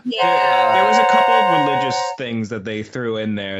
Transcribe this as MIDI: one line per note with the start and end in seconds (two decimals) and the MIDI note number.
0.18 2.10 72
0.18 2.10 73
0.18 2.10 78
0.18 2.10 82